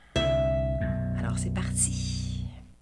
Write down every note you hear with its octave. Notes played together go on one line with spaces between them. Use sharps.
C2 D3 E5
B1 F#2